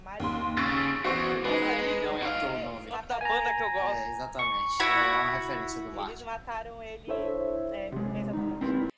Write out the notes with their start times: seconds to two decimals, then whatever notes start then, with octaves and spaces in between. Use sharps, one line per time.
0.20 D#2 C6
0.57 C#3 C#6 E6 A6
1.05 E2 F#4 C5 C#6
1.45 G#3 D#4 B4
2.22 F#4 F5
3.21 G#5 A#5
4.39 C#6
4.80 E4 F#4 B5
7.07 D4 E4 A4 C5 C#5 E5
7.92 C3 G#3
8.33 D3 D#4
8.61 C4 E4 A#4 B4